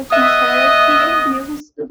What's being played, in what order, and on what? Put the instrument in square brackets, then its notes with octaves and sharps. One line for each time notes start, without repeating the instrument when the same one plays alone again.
[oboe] B3 [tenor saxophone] D#5 [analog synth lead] E5 [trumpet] D#6